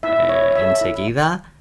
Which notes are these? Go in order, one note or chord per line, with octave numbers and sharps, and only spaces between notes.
E4 E5
E4
C#5
C#5
E5
A4
E4